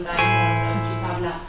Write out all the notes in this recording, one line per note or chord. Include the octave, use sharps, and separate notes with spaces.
A2 E4 C5 G#5